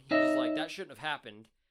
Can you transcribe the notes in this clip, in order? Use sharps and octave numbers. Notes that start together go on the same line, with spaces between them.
D#4 C#5 D#5 E5